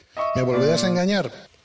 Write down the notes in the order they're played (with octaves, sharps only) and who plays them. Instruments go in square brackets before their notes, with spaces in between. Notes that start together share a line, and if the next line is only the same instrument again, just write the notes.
[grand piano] D#5 E5 C#6
[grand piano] A#2 [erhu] D5